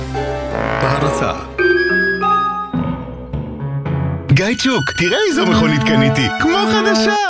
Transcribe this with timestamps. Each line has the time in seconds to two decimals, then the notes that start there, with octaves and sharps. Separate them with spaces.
0.15 D4 G#4 A4 G5
0.51 A1 A3
1.01 D#3 A#3 G#4 C#5
1.59 F4 F#4 G#4 G6
1.76 G#6
1.89 F#3 G4
2.21 G#4 G5 G#5 D#6
2.73 D#1 F2 E3 B3
2.90 B1
3.33 D2 B2
3.60 C#3
3.85 F2 C#3 E3
4.45 F#6
5.28 A3
6.03 F#5
6.47 A3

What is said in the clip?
בהרצה גיא צ'וק, תראה איזו מכונית קניתי, כמו חדשה,